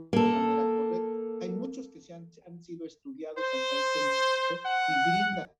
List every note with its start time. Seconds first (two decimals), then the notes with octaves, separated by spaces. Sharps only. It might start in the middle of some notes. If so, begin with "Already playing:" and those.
0.13 A#3 A4
3.36 C5
4.64 F#5